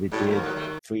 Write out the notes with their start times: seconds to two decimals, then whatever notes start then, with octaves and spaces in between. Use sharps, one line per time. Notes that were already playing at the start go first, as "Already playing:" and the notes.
0.12 A2 F#3 G#3
0.31 D#3 F3 G3
0.44 F#3 G#3
0.56 G3 A3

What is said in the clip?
we did three